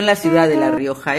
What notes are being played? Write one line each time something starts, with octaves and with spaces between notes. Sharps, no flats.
E4
D#4